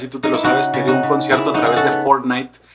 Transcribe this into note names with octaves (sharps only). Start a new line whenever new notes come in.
D#4
E4
C#3 D#4 F#4
C#3
D#4 F#4
C#3
C#3 E4 G#4
D#4 F#4
C#3 G#4
F#4 A4
B3